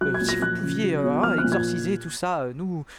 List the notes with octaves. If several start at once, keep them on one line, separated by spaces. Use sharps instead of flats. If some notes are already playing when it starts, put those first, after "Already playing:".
F#3 F#6
G#6
A#2
A#6
F3 F#6
C#3
F#3
B2
F3 F6
F#6
A#2
G#6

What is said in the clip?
si vous pouviez hein, exorciser tout ça, euh,